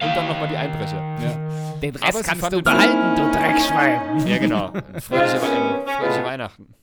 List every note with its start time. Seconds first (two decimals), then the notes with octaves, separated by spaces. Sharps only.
0.02 D#3 F5
2.66 A#3 C4 C#4 D#4 E4 F6
5.12 G#2 G#3 C4 F4
5.40 C3 D#3 B3 C#4
5.86 C#4
6.01 A2 G#3 B3 F4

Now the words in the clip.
und dann nochmal die Einbrecher. Ja. Den Rest kannst du behalten, du Dreckschwein. Ja, genau. Ein fröhliche, ein fröhliche Weihnachten.